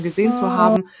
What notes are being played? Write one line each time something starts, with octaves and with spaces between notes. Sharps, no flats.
B3
A3